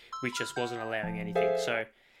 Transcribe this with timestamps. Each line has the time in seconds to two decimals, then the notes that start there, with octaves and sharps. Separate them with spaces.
0.12 C6 E6
0.33 B5 F6
0.56 F#5 G6
1.03 F3
1.35 G#4 A4 C5 E5 F5 G#5